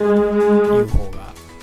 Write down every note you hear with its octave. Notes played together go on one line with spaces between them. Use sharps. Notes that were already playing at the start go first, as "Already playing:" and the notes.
Already playing: G#3
G#3